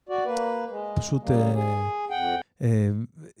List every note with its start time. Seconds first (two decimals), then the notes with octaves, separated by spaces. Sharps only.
0.09 F#4 D5
0.25 A#3 B4
0.70 G#3
1.23 C#3 G3 A#3
1.54 G#4
2.11 F2 F#5 G5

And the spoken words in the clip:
פשוט, אה, אה,